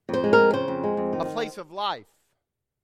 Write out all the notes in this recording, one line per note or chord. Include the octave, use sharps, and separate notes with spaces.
F2 C5
G#3
F2 A#4
C#3 C5
F2
G#3
F2
D#3